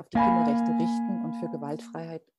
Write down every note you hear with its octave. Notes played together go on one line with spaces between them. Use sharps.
A#3 F5 G#5 B5